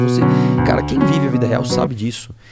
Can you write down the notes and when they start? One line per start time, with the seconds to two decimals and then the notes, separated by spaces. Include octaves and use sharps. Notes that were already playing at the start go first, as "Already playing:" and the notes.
Already playing: B2
0.21 D3 F#3 C#4
0.58 D2
0.96 D3 F#3 C#4
1.33 B2
1.70 F#3 B3